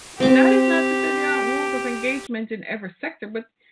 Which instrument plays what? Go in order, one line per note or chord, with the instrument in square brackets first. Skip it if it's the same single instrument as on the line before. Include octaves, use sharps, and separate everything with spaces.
[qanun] C4 D6 [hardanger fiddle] G4